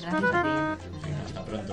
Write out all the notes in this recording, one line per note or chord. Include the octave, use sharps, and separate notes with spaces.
D#4
B4
F4
D#4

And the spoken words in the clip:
Gracias a ti. Venga, hasta pronto.